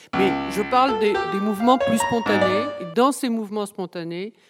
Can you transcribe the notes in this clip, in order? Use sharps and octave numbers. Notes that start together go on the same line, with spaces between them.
C#2
A4
G4
F5
C#5
A#5
G#2
D5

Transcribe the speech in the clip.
Mais je parle des, mouvements plus spontanés, et dans ces mouvements spontanés,